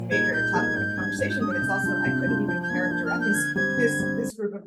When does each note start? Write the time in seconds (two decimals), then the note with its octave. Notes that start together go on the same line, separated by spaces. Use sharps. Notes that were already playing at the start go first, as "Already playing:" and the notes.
Already playing: A#2
0.11 G3 A#3 D#4 G#4 G#6
0.33 A#2 G6
0.54 G3 A#3 D#4 G#4 G#6
0.76 G#2 G6
0.97 G3 D4 G#6
1.19 G#2 G#6
1.30 G6
1.40 G3 D4 D#6
1.51 G6
1.61 C3
1.83 G3 D4 F4
2.06 C3
2.26 G3 D4 F4
2.48 F3 G6
2.63 G6
2.69 A#3 D4 G#6
2.91 F3 G6
3.06 F6
3.13 A#3 D4
3.21 G6
3.35 D3 G#6
3.56 G3 C4 G#6
3.77 D3
4.00 G3 C4